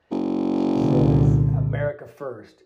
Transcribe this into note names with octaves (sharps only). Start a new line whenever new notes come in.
F#1
C2 A#2 D3